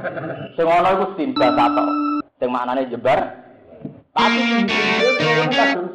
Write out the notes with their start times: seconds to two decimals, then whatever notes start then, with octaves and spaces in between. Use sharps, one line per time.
1.36 D4 E6
4.19 A#3
4.69 A3 F#4
5.00 D5
5.20 D#3 D#4
5.53 C#4